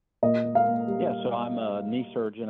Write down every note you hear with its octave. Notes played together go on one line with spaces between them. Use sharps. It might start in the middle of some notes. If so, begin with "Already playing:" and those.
A#2 D#5
A#3
F5
A#3
G3